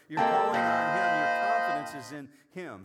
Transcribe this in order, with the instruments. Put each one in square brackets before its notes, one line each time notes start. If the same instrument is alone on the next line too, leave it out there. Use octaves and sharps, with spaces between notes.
[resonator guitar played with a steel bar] G#3 A#3 C4 [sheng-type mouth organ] G4 A4 E6 [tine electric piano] G5 A5
[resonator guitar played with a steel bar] A#2 [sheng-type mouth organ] C5 D#5 B5 [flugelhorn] F5